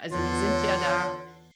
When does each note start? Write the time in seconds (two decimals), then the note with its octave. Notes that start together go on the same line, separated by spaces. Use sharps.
0.11 E2 D3 B3 F4 C#5